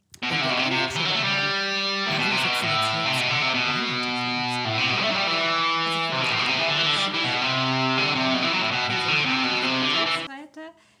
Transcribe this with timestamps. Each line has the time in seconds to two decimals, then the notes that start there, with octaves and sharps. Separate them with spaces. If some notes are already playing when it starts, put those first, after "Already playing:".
0.23 B2
0.31 D3
0.41 C3
0.50 B2
0.59 C3
0.71 C3
0.96 E3
1.05 F#3
1.15 A3
1.24 G3
2.07 A2
2.19 B2
2.31 C3
2.44 B2
2.62 A2
3.06 C3
3.17 B2
3.30 D3
3.42 C3
3.54 B2
4.65 A2
4.78 C3
4.90 B2
5.01 A3
5.10 F#3
5.14 G3
5.27 E3
6.12 C3
6.22 B2
6.31 A2
6.40 B2
6.49 C3
6.59 E3
6.68 D3
6.77 E3
6.86 D3
6.96 G3
7.14 E3
7.24 B2
7.42 C3
7.98 D3
8.15 C3
8.34 B2
8.42 E3
8.53 F#3
8.62 A2
8.71 B2
8.90 B2
9.08 D3
9.25 C3
9.44 B2
9.63 C3
9.82 D3
9.94 E3
10.06 E3